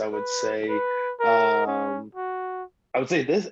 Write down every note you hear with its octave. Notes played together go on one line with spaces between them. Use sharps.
B4
B4
A#4
C#4
F#4